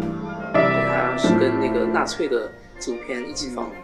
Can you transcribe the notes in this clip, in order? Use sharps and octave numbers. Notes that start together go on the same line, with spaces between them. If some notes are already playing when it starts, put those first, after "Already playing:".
Already playing: G2 E3 A3
C2 C3 E3 G3 D5 E5
A2 F3 A3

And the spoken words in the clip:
对，他是跟那个纳粹的纪录片一起放的。